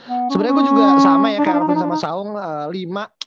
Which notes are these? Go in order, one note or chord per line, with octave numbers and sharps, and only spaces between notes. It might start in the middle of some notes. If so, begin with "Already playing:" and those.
B3
C#4
D4
C#4
D4
D#4
D4
D#4
D4
D#4
D4
D#4